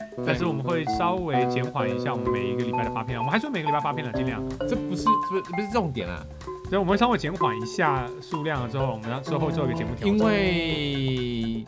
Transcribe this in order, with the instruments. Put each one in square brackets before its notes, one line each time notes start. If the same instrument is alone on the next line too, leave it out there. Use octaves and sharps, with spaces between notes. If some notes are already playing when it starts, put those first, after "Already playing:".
Already playing: [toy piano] E5
[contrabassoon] B2
[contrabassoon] A2 [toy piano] G4
[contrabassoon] B2
[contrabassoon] A2 [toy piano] F#5
[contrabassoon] B2 [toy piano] F#5
[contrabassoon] B2 [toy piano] C5
[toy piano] F#4
A5
A5
A5
[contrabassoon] B2
[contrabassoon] C3 [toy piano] D5
[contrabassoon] C3
[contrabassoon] D3 [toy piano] C5
[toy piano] C6
G5
C5
F#4
C5
F#4
F#4
B5
C5
[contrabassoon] E3 [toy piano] G4
[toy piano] B5
[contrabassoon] E3 [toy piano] C5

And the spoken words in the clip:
但是我们会稍微减缓一下我们每一个礼拜的发片量，我们还说每个礼拜发片量，尽量。这不是不是不是重点啊，所以我们稍微减缓一下数量了之后，我们要之后做一个节目调整。因为